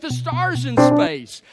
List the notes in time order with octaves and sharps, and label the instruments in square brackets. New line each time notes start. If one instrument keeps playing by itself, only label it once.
[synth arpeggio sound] B2
B2
B2
[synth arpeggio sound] B2 [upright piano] C4 D4
[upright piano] D4